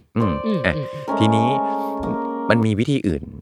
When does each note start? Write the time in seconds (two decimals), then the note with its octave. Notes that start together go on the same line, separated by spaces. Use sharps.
0.20 C5 D5
1.08 G#3 A3 C#4 A#4
2.03 A#3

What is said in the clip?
อืมอืมอืมอะอืมทีนี้มันมีวิธีอื่น